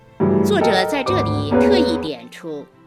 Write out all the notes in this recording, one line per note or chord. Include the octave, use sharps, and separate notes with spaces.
G2 C#3 E3 F#3 A3
A4 A#4 D#5 G5 A5
G#1 D2 C5 D6
E2 A#3 C#4 G#4 B4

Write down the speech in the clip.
作者在这里特意点出，